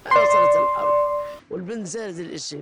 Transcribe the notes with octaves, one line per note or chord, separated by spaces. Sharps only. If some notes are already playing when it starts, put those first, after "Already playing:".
D5 C6